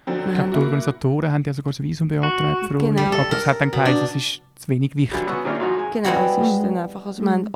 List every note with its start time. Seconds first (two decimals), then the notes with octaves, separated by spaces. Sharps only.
0.07 D3 F3 F#3 C4
0.52 A#3 E4 F#4
2.23 F#4
2.97 G3
3.12 A4
3.31 A#4
3.73 B2
3.85 D4
5.11 D3 E3 F#3 G3
5.27 C#2 F#3 B3 F#5 C#6 E6
5.45 C3 D#3 A#3 C#4 D4 F4
5.59 G#1 F2 F#3 D#4 F#4
5.77 G#3 G#5
6.04 G3 G#3 B3 C4 E4 F#4